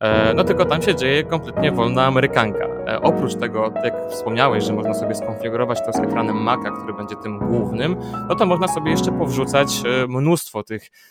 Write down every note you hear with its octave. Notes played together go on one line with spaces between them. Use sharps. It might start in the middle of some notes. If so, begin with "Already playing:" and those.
F#1 E2 B2 A#3 E4 B4
A#4
B4
A#4
B4
B1 B2 F#3 C#4 D#5
C#5
A#4
A#4
C#5
G#2 F#3 A#3 D#4 D#5
E5
B4
B4
A#4
G#2 F#3 A#3 E4 B4
C#5
E5
D#5
C#5
C#5
C#5
E5
G#2 E3 A#3 C#4 F#5
A#5
B5
C#6
D#6
C#2 B2 F#3 B3
E6
C#6
A#5
G#5
C#2 B2 F#3 C#4 B5
C#6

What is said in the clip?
no tylko tam się dzieje kompletnie wolna amerykanka. Oprócz tego, jak wspomniałeś, że można sobie skonfigurować to z ekranem Maca, który będzie tym głównym, no to można sobie jeszcze powrzucać mnóstwo tych